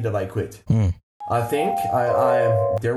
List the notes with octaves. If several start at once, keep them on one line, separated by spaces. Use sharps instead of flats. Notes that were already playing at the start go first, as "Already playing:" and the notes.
G#5
F5 G5
A#4 B4 C#5 E5 F5 C6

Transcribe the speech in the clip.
that I quit. Hmm. I think I, I there